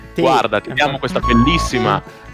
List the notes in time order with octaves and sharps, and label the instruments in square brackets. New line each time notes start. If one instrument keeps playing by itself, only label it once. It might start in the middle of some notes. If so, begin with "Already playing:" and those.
[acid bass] F#3
[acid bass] A1 [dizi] C#6
[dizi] F#4
[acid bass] D3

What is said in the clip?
sì. guarda, ti diamo questa bellissima